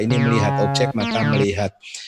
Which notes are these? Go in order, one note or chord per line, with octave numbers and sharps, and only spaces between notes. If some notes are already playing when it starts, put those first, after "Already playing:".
C#3
A#3
A3
D3
C#3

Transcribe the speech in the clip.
ini melihat objek, mata melihat